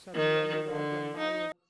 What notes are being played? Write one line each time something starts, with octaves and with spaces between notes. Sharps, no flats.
D#3
D3
D#4